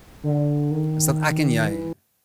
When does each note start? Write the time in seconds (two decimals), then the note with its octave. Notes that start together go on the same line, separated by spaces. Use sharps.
0.23 D3
0.71 D#3
1.67 E3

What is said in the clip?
is dat ek en jy